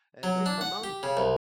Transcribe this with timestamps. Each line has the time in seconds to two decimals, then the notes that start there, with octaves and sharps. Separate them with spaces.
0.23 F#3
0.46 D4
0.61 F#5
0.84 G4
1.03 C#3
1.17 C2